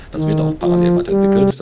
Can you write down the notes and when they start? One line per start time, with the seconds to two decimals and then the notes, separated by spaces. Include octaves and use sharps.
0.16 D#3
0.63 F3
1.10 G3